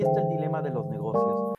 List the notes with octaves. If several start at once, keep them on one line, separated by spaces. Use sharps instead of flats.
D3 E3 G#4 C5 E5 G5
G3 A3 A#4 D5 F5 G#5 C#6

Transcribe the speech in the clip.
está el dilema de los negocios.